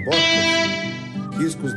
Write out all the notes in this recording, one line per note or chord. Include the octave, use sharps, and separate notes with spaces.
E4